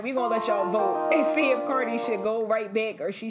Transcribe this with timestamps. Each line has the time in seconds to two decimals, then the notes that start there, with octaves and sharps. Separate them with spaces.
0.17 F4 C6
0.32 A3
0.37 A#5
0.48 F4
0.58 F4 A5
0.79 A#3 G5
0.95 D#4
1.09 D#4 D#5
1.26 D#4
1.40 D4 D5
1.56 D4
1.72 A#3
1.88 A#3
2.03 D4 C5